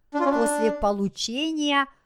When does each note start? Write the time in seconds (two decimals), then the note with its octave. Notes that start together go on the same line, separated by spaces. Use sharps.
0.14 D4
0.20 F4
0.25 C#4
0.31 D4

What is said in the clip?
после получения